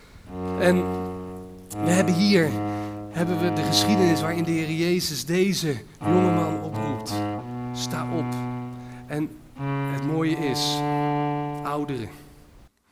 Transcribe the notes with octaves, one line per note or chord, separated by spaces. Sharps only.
F#2
G#2
G#2
G#2
G#2
A2
G#2
B2
C#3
D3